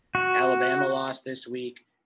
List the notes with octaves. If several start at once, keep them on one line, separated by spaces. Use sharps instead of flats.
F#4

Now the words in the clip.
Alabama lost this week.